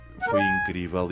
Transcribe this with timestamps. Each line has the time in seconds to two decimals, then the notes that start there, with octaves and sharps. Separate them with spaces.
0.22 F#5
0.28 A#4
0.33 D5
0.39 G#5